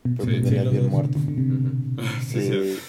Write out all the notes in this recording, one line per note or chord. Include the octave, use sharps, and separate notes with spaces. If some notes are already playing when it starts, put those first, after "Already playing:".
B2
B2
A2
B2
A2
C3
D3
D3
D3
C3